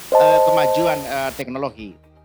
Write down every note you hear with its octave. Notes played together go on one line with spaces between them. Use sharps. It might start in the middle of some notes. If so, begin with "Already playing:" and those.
C5 D#5 A5